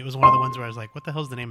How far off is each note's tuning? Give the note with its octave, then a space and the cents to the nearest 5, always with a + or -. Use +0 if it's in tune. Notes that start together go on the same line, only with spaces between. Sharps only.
C6 +15